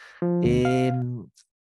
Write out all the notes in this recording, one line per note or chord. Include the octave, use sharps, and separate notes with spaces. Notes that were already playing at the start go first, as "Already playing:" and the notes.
F3
D2
F5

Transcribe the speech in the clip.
Em,